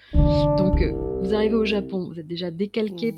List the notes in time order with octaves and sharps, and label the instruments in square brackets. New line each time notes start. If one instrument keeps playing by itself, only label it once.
[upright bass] F#1 D#2 [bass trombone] D4
[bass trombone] C2 [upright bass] C3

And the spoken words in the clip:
Donc euh, vous arrivez au Japon, vous êtes déjà décalqué mmh.